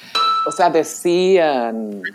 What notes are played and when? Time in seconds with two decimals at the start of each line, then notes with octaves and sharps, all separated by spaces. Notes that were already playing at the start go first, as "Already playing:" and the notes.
0.15 E6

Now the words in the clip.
O sea, decían.